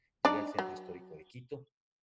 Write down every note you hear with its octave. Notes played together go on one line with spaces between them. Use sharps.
D4 D#4 D5
F#3